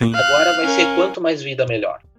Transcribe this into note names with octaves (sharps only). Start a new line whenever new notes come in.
F5 F#6
C#4 A#4